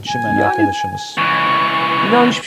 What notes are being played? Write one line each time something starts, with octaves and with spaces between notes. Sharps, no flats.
G#5
C#2 E3 C#6